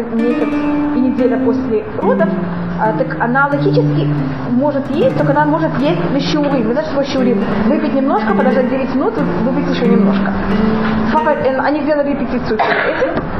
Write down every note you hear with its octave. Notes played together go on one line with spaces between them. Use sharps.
D4
D#4
D4
D4
C4
G3
F3
D#3
D3
C3
A#2
A2
D#3
D3
D#3
D#3
F3
D#3
G3
A#3
A3
A3
G3
A3
A#3
F3
G3
A3
A#3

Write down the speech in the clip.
месяц и неделя после родов, а, так она логически может есть, только она может есть вещеурим. Вы знаете, что вещеурим? Выпить немножко, подождать 9 минут, выпить еще немножко. Папа, э, они сделали репетицию этим.